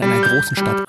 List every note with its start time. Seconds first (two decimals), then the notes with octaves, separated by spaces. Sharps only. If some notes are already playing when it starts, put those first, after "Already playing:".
0.02 G3
0.23 G6
0.57 G3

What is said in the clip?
einer großen Stadt